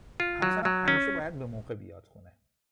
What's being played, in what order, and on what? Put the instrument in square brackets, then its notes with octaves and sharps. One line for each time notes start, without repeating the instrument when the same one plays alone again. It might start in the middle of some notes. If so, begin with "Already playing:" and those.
[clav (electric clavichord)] F4
F#3
F#3
C#4